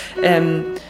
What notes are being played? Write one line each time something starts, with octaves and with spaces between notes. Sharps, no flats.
F#4